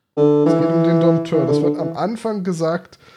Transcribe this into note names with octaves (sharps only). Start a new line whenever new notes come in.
D3
E3
E3
E3
D3
D3
E3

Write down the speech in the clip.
Es geht um den Dompteur. Das wird am Anfang gesagt,